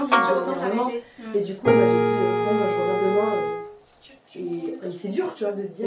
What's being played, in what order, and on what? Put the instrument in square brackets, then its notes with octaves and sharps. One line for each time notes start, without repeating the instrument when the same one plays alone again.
[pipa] F#3 A#3 C#6
[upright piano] A#2 A#3 A#4 [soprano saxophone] G#4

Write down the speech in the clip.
Non, bien sûr, autant l'énervement. s'arrêter. Et du coup, bah, j'ai dit, euh, bon, bah, je reviens demain. Euh, et, c'est dur, tu vois, de te dire.